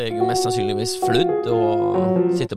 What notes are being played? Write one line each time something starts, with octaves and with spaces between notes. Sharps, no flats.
F4
F#4
F#4
F4
G#4
F4
F#3
F3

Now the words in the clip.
er jeg jo mest sannsynligvis flydd og sitter